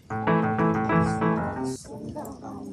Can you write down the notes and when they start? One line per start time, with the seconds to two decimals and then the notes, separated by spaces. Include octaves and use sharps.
0.10 A2
0.27 E3 A3 E4
0.43 A2
0.58 E3 A3 E4
0.75 A2
0.89 E3 A3 E4
1.06 A2
1.21 E3 A3 E4
1.37 F#1
1.56 C3